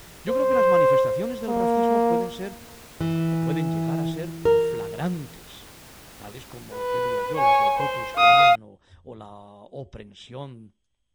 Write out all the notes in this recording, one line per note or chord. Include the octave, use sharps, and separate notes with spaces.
C5
A#3
E3
A#4
B4
C#5 G#5
C5
F5 D#6